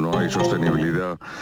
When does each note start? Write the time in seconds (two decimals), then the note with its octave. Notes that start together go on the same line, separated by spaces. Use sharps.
0.13 G3 G#5
0.35 G#5
0.40 F3 A#5
0.66 D2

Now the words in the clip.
No hay sostenibilidad